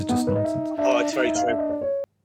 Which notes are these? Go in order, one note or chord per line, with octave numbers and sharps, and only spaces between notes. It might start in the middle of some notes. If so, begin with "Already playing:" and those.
Already playing: D#4
B3
B4
D#5
E5
D4 E5
D#4
E5
F5
D4 E5
D#5
D5
C#5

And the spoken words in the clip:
is just nonsense. Oh, it's very true.